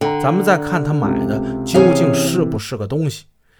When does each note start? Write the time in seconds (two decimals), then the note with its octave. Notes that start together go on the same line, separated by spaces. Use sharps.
0.01 D3 G5 A#5
1.02 C#2 C3
1.74 C3 E3 C#4 G#4 F5